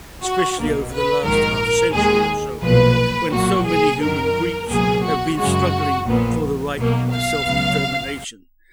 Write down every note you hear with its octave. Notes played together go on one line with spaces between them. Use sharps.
F#4
B1 B2 A#3
B4
A#1 G#2 D#3 A#4
D#2 D#3 G#3 G#4
B1 A#2 F3 B4
B1 A#2 F#3 A#3 F#4
G#4
F#2 D#3 F#3 A#4
C#2 B2 F#3 A#3 G#4
F#4
F#2 C#3 G#3 F#4
A#1 A#2 F3 B3
B1 B2 A#3
F5
C#2 C#3 F#3 B3